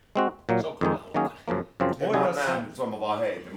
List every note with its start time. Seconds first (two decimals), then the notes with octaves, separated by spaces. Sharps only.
0.16 G#3 C4 F#4
0.49 A#2 F#3 A#3
0.81 F2 D#3 G#3 D#4
1.14 D#3 F#3 A#3 C#4 G#4
1.48 F#2 C#3 F3 A#3
1.80 F#2 C#3 F3 C4 F4
2.14 C3 F#3 C4 D#4 G#4
2.47 F3 C4 F4